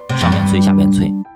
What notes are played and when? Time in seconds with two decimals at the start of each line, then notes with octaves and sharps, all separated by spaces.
0.09 C3
0.21 F2
0.32 G2